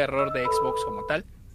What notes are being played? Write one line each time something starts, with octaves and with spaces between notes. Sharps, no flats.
D#5 E6
A4 B4 B5 E6